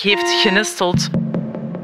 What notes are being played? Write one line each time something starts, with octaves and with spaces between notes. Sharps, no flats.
F4 A#5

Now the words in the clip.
heeft genesteld.